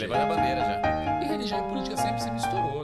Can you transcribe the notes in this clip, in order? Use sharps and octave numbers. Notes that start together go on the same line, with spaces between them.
G#3 F5 G#5
D#2 F5 G#5
G#3 F5 G#5
D#2 D#5 G5
D#2 F5 G#5
G#3
G3 F5 G#5
C4
A#2 F5 G#5
A#2
A#2 G5
G#5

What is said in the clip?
Levando a bandeira já. E religião e política sempre se misturou.